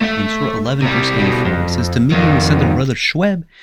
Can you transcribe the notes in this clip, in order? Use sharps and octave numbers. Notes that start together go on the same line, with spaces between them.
A3 E5
C3 G3
B2 G3
F2
F2 D#3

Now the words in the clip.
In Surah 11, verse 84, it says, To Midian we sent our brother Shuaib.